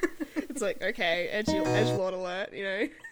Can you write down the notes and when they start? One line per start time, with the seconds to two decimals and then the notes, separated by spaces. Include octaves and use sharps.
1.47 D#4
1.65 B2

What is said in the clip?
It's like okay, edge edge lord alert, you know.